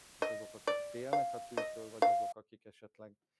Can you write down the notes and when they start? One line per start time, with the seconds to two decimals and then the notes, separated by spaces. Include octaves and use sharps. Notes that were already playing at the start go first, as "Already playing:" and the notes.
0.22 D#5
0.67 D5
1.13 F5
1.57 D#5
2.02 F5